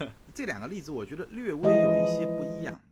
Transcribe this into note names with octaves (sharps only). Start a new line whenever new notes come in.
E3 F3 G#3 D#5